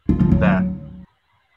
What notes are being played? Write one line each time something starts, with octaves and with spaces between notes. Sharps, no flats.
F4
F3
F#3